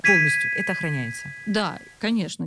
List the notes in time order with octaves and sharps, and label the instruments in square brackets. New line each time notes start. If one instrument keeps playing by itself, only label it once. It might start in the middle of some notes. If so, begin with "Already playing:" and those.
[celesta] G#6 B6 D#7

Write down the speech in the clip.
полностью, это охраняется? Да, конечно.